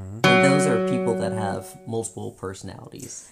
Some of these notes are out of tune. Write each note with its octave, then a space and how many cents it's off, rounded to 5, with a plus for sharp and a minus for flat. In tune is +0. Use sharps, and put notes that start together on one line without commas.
F#3 +15